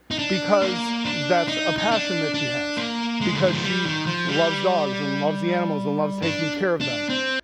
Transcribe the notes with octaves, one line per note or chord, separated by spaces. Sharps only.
D#4
D4
A#3
D4
D#4
D#4
D4
D4
A#3
G#3
D3
D#3
F3
G3
D#3
F3
G3
D4
D4
C4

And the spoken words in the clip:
Because that's a passion that she has. Because she loves dogs and loves the animals and loves taking care of them.